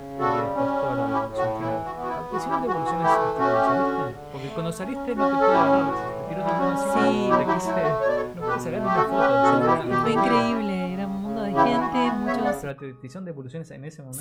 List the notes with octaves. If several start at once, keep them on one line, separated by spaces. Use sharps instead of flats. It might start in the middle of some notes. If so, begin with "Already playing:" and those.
Already playing: C#3
G3 F#4 A4
C#4
A2
E4 G4
A2
F#4
E3 E4
F#4
B3
F#4
E4
E3 F#4
E4 G4
E3 F#4
F#4
A3 E4 G4
C#4 F#4
G4
F#4
D3
D3
A3
C#4
C#4 F#4
A4
A2 E4 G4
E3 F#4
G3
E4
C#4 F#4
B2 F#4
F#3 E4 G4
E4 G4
A3 E4
F#4
B2 C#5
D5
A4 C#5
B2 A4
G4 B4
A3
G4
F#4 A4
C#4
G4 B4
B2 F#4 A4
A4
E4 G4
B2
G4
A4
G3 E4 G4
C#4
C#3
C#3
E3 E4 G4
E4
F#4
B3 E4
F#4
C#3 C#5 E5
D5 F#5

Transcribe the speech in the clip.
Y después toda la devolución final. ¿Te hicieron devoluciones este, cuando saliste? Porque cuando saliste no te pude agarrar, te tiró todo el mundo encima, te quise... No pude sacar ni una foto, o sea, era fue increíble, era un mundo de gente, muchos... ¿Pero te, hicieron devoluciones en ese momento?